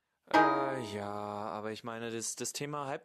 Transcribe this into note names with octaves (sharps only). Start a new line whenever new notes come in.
D#4 E4 G#4 A#4